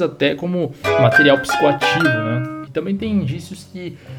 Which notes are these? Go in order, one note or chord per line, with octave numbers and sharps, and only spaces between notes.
D4 E4 G#4 B4
C4 F5 F#6 G6
F4 G#5 F6
D4 B4 G5 G#5
D#4 F6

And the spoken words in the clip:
até como material psicoativo. Né? E também tem indícios que